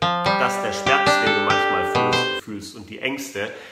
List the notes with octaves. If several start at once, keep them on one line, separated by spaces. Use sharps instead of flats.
F3
G3
G4
D4
A4
G4
B2
C5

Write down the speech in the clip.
dass der Schmerz, den du manchmal fühlst, fühlst und die Ängste,